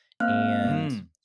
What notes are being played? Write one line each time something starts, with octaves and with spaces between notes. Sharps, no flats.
A#3 C4 F5 F6 F#6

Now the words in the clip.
And Mm.